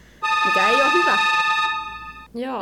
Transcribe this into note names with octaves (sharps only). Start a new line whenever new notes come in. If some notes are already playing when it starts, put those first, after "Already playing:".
A5 D#6